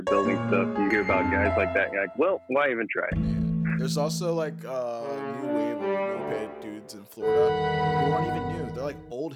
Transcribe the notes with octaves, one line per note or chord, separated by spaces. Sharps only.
C#5
A#2
G#3
G#4
C7
F2
E5
E3 A3
C#3
D4
G3
D2
G1 E2 D#3 A4 F#5 B5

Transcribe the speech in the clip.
at building stuff, you hear about guys like that, and you're like, well, why even try? Yeah. There's also like a new wave of moped dudes in Florida who aren't even new. They're like old